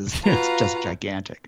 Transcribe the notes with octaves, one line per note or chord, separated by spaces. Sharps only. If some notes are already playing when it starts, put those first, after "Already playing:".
F4 F#4 B4 F5 A#5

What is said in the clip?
It's, it's just gigantic.